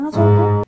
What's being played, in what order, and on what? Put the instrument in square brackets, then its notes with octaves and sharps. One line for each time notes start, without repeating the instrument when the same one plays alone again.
[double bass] G#2